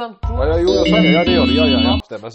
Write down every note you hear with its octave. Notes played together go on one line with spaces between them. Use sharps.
A#1 E2
D#4 F#4 B4 D5
F3 F#3 D#4
E2 A3 B3 C#4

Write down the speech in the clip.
de tror Ja, ja, jo, jo, sånn, ja, det gjør det. Ja, ja, ja, stemmer.